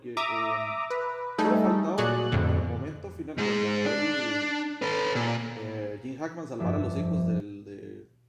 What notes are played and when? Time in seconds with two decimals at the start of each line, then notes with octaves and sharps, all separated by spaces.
0.17 E5 A#5 D6 D#6
0.90 B4
1.38 G3 A3 D#4 G#4 A4
1.98 A#2 F#3 G#4 D5 F#6
2.32 F2 A2 D3
3.38 G#2 G#3
3.85 D4
4.82 A4 B4
5.15 A#2
6.60 F1 G2 F3 D5 E5